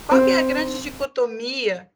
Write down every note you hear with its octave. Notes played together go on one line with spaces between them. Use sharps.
C4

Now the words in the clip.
Qual que é a grande dicotomia?